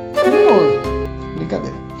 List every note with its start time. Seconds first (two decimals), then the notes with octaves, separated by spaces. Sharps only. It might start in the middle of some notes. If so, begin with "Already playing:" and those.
0.16 D5
0.24 F#4
0.31 G#4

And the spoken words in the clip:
criminoso. Brincadeira.